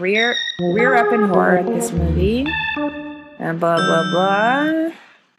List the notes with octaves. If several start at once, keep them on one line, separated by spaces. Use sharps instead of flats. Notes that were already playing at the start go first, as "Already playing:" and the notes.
A#6
F3
G#4
F#3
A#3
D#2
A5
D4
D#3 F#3 D#4 E6 G6